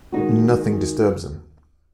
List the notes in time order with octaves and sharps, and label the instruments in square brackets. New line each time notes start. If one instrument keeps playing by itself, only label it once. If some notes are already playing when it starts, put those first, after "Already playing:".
[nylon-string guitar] D#3 G#3 D#4 F#4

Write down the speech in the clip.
Nothing disturbs them.